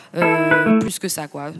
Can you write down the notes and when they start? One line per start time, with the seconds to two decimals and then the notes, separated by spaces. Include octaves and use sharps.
0.22 E4 A4
0.51 B4
0.66 A3